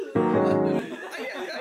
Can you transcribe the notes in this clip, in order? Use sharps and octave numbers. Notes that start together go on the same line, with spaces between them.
D#3 F#3 A#3
F#3 G#3 C#4 F#4
D#3